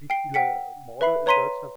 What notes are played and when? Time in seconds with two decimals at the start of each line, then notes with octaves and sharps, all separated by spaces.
0.10 G5 C7
0.34 F#5 G5 B6 C#7
1.01 B4 E5 B5 C7
1.26 B4 C#5 A#5 C6 B6 D#7